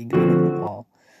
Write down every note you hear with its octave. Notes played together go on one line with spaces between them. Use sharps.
D3 F3 A3 C4 F#4